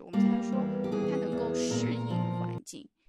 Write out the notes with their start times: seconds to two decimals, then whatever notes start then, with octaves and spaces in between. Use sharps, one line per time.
0.13 G3 A#3
0.52 E2
0.84 G4
0.92 E3 G#4
1.32 E2
1.70 A#2 A#4
2.10 F3